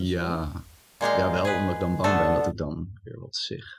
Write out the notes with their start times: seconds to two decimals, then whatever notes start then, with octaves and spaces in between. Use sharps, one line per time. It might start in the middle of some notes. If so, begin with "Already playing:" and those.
1.01 A#2 G#3 G4 F5
1.45 G#4 B4
2.04 D3 A3 B3 A4